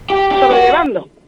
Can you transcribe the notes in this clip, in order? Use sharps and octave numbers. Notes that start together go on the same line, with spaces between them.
G4
G4
F#4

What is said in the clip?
sobrellevando.